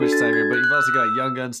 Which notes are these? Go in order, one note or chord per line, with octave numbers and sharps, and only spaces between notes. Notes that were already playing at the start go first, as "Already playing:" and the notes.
Already playing: D4 F#4 A4
A6
G#6
F#6
F#6
E6
E6